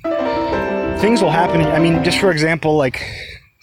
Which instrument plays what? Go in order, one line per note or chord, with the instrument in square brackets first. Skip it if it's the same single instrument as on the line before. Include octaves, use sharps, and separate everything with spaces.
[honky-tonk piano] E4 [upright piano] E5
[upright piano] D5
[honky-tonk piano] C4 [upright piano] C5
[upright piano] A#4 D5
[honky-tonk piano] E4
[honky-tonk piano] G3 [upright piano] A4 C5
[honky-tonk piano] G3
E4
[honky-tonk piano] G3 [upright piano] A#4
[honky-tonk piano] E4
[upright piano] A#4
[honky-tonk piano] G3
[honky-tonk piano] G3 [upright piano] A#4 D5
[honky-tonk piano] D3 [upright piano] D5 F5
[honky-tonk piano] E4 [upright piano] C5 E5
[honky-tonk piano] C4
C4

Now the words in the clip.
Things will happen. I mean, just for example, like